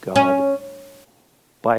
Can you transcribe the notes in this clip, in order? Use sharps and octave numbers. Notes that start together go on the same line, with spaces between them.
C#4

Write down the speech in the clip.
God by